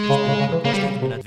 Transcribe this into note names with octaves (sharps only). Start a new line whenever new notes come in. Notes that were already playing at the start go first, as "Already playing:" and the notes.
Already playing: G#3
C#3
C#3
C#3
E3
C#3 A#3
G3
C#3
C3